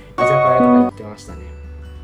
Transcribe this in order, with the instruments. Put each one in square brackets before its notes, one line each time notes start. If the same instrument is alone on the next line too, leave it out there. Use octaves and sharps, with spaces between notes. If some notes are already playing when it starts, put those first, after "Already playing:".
[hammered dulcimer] F#4 C#5 D#5 [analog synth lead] C#6
[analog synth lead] B3